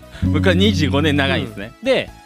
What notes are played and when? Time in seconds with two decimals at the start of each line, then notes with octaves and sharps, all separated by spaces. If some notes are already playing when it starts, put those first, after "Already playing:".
0.22 F#2 B3 C#4